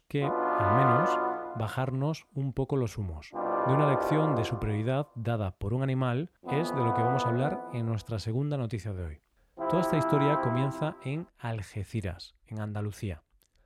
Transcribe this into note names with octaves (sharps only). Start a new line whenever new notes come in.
B1 B2 B3 D4 F4
C2 B2 G3 D4 F4
F2 E3 B3
C3 F3 C4 E4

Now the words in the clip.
que, al menos, bajarnos un poco los humos. De una lección de superioridad dada por un animal es de lo que vamos a hablar en nuestra segunda noticia de hoy. Toda esta historia comienza en Algeciras, en Andalucía.